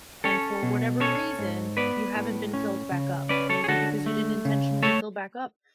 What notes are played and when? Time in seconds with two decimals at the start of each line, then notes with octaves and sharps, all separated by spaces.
0.24 C#4 A4 C#5
0.63 B2
1.00 C#4 A4 C#5
1.39 G#2
1.77 B3 B4 D5
2.16 A2
2.54 C#4
2.91 C#3
3.29 C#4 B4 D5
3.49 A4 C#5
3.64 G#4
3.68 D3 F#4 A4
4.06 A3
4.45 C#3
4.82 A3 A4 C#5